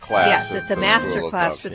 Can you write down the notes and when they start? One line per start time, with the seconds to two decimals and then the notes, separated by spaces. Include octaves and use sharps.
0.11 A2 E3 G#3 G5
0.75 D#2 D#3 G3 B3 C5